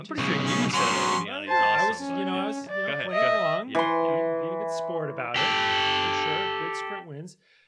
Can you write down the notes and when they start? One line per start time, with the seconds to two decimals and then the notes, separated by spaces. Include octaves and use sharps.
0.18 B1 C#3
0.46 C#4
0.74 G2 F#3 B3 C#4 C6
1.48 C5 A5
1.99 C#4
2.69 D5
3.11 D#5 E5
3.75 E3 C6
5.36 G4 A4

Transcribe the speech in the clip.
I'm two pretty sure you said Elia Well, Viviani is awesome. I was, but you know, yeah, I was, yeah. you know, ahead, playing ahead. along, Yeah, yeah. being, being a good sport about it for sure. Good sprint wins,